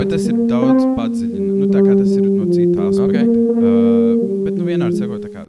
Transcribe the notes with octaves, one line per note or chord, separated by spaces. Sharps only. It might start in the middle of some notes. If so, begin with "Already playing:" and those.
Already playing: G3
A#3
C4
A#3
G3
G3
G3
F3
G3
A#3
A#3
G3
F3
G#3